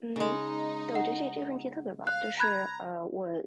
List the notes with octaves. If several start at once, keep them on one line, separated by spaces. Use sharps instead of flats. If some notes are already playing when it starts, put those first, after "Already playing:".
C#3 G#3 D#4
F#5
F5 F#6
A#5 B5 F#6 G#6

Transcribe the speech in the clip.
嗯，对，我觉得这这个问题特别棒，就是呃，我